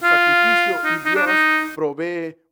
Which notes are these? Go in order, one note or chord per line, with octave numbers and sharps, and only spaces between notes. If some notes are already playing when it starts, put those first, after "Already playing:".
F4
D#4
D#4
D4
D#4